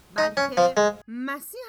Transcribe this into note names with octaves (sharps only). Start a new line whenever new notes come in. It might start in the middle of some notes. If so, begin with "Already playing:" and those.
D#4
C#4
F3
G#3